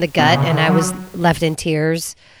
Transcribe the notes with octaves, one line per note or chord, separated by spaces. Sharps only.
B2
C#3
E3
D3
F#3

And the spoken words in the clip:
the gut and i was left in tears